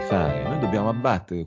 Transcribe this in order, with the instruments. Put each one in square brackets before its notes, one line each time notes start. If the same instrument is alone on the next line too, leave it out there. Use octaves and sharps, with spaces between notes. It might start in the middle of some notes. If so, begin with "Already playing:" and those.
Already playing: [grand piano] G3 [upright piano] G4 C5
[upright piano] A4 D5
[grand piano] C2 [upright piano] C5 E5
[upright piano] D5 G5
[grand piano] C3 [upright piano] E5 A5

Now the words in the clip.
fare. Noi dobbiamo abbattere